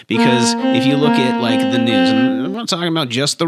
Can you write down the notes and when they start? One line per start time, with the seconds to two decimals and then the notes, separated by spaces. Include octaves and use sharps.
0.15 A#3
0.59 C4
1.02 A#3
1.45 C4
1.89 C4